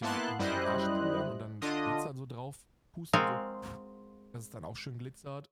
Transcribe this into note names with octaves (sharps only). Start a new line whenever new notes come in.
A#3 B3 E4 A5 C6 F#6
F#2 G3 E4 C5 D#5 F#6
D3 D4 F4 D#5 D#6
G#3 C4 F4 F#4 A#4 F5